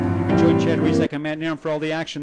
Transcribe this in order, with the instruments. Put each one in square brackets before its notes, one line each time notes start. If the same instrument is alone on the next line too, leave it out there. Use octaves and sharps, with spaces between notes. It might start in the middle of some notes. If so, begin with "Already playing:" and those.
Already playing: [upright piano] A1 G2 F3 C4 E4
A2 E3 G3 C4 G4
A2 E3 A#3 E4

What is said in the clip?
You can join Chad Rizek and Matt Narum for all the action.